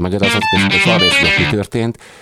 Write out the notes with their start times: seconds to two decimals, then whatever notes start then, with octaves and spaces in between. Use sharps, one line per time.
0.24 A#3
0.43 A5
0.57 G2
0.72 G3
0.86 F3
0.99 D5
1.12 C#4
1.24 G3
1.37 D2